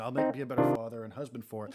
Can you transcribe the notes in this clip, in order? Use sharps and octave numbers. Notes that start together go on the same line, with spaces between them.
C4 D#4
C3 D#3 D4 F4